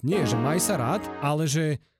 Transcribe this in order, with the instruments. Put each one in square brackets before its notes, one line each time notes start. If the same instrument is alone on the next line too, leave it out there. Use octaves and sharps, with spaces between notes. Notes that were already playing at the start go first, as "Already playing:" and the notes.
[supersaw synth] F#2 F#3 D#4 G#4 [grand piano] A#3
[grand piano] G#3
A#3